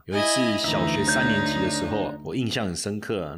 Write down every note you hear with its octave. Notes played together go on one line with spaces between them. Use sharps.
E4 D#5 G#5
D2 E3 D#4 E5
D4 C#5 G6